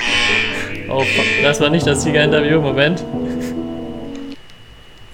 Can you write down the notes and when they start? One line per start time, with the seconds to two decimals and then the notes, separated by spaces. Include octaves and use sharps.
0.07 G2
0.29 A3
0.50 G2
0.73 E3
0.94 G2
1.15 A3
1.38 A3
1.60 D3
1.82 E1
2.04 E2
2.26 A3
2.48 D3
2.69 E4
2.91 A#3
3.13 E2
3.34 E3
3.56 E4
3.78 A#3
4.00 C#4